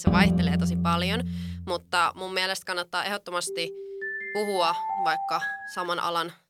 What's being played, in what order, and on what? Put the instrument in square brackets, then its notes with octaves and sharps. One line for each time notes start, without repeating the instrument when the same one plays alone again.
[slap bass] F2 G3
[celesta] G4
A6
C7
A5
G5
G#6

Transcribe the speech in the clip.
se vaihtelee tosi paljon. Mutta mun mielestä kannattaa ehdottomasti puhua vaikka saman alan